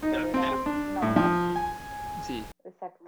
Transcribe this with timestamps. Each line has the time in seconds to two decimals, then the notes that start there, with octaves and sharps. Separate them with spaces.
0.02 D#4
0.34 C4
0.66 D4
1.02 A2
1.16 F3
1.56 G#5